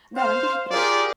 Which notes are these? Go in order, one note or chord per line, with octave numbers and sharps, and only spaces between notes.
C5 F5
F4 G4 G#4 A#4 D5